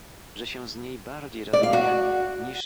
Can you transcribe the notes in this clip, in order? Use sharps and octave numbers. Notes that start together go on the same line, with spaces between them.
D5
F5
F#4